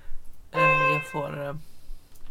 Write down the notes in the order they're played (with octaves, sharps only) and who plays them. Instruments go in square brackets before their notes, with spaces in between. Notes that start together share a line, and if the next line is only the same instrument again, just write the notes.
[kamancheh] C5